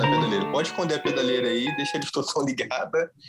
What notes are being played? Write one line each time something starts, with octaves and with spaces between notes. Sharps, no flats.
A#4 C5 A#5
D3 A3 D4 C#6
F#4
F4 F#4 B4 C5
G#5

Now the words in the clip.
na pedaleira. Pode esconder a pedaleira aí, deixa a distorção ligada,